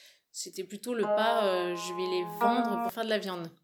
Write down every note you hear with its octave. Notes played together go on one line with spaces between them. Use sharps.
G#3
A#3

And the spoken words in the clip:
c'était plutôt le pas, euh, je vais les vendre pour faire de la viande,